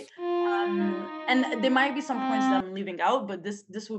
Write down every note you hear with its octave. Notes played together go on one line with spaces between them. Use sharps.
F4
D#4
C4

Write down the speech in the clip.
Yes. Um, and there might be some points that I'm leaving out, but this this will